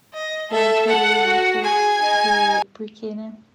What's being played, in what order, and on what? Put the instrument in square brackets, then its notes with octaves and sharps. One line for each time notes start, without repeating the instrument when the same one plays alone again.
[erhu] D#5
[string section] A4 [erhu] E5
[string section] A4 [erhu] F#5
[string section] F#4
[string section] G#4 [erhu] G#5
[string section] D#4